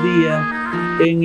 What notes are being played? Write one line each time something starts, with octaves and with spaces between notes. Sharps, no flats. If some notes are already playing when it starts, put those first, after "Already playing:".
Already playing: A#3 F4
G#4
D#4
F4
F3 D#4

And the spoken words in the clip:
día en